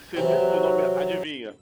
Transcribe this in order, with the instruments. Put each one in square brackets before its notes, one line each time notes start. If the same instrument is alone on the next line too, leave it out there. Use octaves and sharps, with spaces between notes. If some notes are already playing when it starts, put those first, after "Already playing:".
[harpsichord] C3 E3 C4 [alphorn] F#3